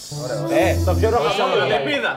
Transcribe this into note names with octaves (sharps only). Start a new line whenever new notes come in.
D3
E4
F2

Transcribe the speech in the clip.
Ωραία, ωραία. Ε, Το πιο ρόχο Μεγαλοτρυπίδα.